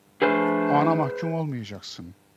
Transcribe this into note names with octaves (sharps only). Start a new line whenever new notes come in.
F3 A3 D4 G#4 B4 C5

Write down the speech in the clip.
ana mahkum olmayacaksın.